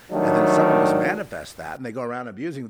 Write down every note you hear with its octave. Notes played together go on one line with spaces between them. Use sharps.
D#3 F#3 G3 A3 D4